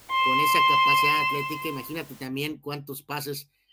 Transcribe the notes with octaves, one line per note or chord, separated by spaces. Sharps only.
C6 E7